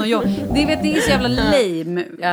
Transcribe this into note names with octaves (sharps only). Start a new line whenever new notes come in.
G3
G2
A1
F2
G3
F3
C2
B2
G1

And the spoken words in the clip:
och jobba. Det, vet, det är så jävla lame.